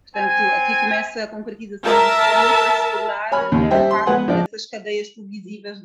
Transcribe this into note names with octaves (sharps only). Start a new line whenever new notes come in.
C4 G#5
A#4 E5 A5
C#5 G#5 B5 F6
D#2
G3 C5 E5 G5
C6
G#3 B3 F#5 G#5
F3 D4 D5